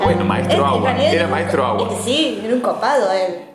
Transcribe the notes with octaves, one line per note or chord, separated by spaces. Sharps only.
G2 F3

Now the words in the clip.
Ah, bueno, maestro agua, era maestro agua. Sí, era un copado él.